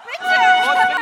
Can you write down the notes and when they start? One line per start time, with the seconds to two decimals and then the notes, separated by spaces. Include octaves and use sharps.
0.22 F#5